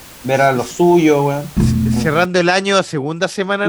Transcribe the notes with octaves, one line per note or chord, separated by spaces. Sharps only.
E1 A3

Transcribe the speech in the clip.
ver a lo suyo, weón. Cerrando el año, segunda semana.